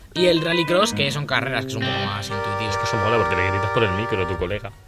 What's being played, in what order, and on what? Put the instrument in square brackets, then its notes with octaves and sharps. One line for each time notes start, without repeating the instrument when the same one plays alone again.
[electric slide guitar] D#4
C5
B4
D#4
A#3
G#2
[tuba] C3
[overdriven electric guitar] G3 C4
[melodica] G4 A#4 D5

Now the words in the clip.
Y el rally cross, que son carreras, que es un poco más intuitivo. Es que eso mola porque le gritas por el micro a tu colega.